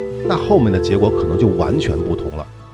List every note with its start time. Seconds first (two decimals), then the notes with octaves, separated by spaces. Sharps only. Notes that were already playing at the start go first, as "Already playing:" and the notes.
Already playing: A3 G4 B4
0.11 B2
0.25 F4 A4
0.40 E2
0.68 E2 F4 A4
0.91 G4 B4
0.98 B2
1.13 F4 A4
1.34 E4 G4